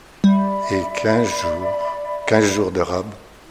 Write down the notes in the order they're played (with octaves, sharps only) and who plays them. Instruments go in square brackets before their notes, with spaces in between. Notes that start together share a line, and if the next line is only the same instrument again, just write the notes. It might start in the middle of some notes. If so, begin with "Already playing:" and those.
[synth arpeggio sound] G3 [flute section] D5 E5 B5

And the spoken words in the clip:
et 15 jours, 15 jours de